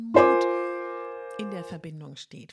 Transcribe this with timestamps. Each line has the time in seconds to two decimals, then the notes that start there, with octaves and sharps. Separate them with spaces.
0.14 F4 A#4 C5 G#5 D6